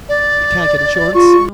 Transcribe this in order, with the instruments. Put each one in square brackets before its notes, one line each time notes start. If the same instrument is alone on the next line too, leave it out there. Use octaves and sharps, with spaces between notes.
[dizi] D5
[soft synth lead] F4 [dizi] C#6